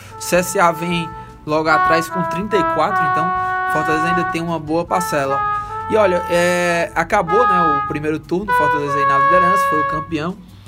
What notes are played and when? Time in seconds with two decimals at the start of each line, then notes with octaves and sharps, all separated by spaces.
0.12 A4
1.71 F#4
2.11 E4
2.51 E4
2.91 F#4
4.91 A4
5.30 G#4
5.71 A4
7.29 G#4
8.49 B4
8.89 C#5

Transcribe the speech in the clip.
O CSA vem logo atrás com 34, então Fortaleza ainda tem uma boa parcela. E olha, é, acabou né, o primeiro turno, Fortaleza aí na liderança, foi o campeão.